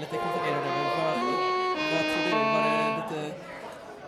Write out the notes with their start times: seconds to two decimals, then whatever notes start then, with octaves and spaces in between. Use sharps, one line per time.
0.10 F4
0.65 F4
1.21 F#4
1.76 D#4
2.32 A3